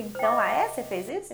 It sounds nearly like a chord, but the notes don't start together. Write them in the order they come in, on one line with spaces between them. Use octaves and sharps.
C5 G5 D6 E5 D#5